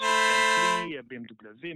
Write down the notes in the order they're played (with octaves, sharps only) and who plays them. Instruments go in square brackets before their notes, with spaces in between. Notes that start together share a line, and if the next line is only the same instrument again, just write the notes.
[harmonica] A3 C5 B5